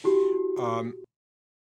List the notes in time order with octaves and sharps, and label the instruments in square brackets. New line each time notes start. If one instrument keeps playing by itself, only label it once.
[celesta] E4 F#4 G4